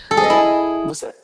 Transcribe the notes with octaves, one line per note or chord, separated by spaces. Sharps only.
A4
G#4
D#5
E4